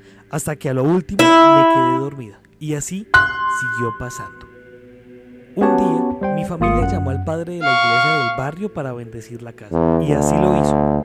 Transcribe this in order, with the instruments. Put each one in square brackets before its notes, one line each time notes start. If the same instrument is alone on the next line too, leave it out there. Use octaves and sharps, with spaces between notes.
[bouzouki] E4
[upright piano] C6 F#6
[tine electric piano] B3 C#4 F#4 G4 C#5 A5
G3 C5 G5
G#1 A#3 F4 D#6 C#7
F#2 F#5
[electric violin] F5 C#6
[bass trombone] E2
D2